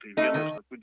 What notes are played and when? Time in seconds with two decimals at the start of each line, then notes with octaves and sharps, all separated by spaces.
0.17 A3 D#4
0.34 D#3